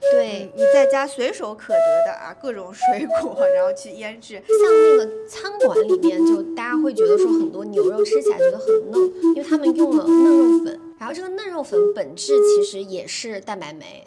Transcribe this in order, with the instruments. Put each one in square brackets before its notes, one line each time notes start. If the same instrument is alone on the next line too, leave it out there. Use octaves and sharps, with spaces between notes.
[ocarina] C#5
C#5
E5
F#5
E5
C#5
A4
G#4
A4
C5
A4
F#4
E4
E4
D#4
A4
G#4
F#4
E4
G#4
F#4
G#4
A4
G#4
C5
A4
F#4
E4
D#4
E4
E4
D#4
E4
G#4
G#4